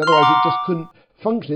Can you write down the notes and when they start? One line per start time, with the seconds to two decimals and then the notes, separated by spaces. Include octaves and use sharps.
0.02 F6
0.07 C6
0.12 A#5
0.18 F#5
0.23 D6